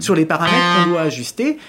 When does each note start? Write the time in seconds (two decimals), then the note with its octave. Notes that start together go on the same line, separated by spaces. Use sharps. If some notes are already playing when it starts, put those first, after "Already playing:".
0.47 F3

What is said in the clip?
sur les paramètres qu'on doit ajuster.